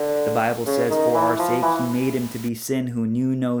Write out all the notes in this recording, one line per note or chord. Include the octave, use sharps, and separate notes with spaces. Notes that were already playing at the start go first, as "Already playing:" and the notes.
Already playing: D3
C#3
D#3
E3
F3
E3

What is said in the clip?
the Bible says, For our sake he made him to be sin who knew no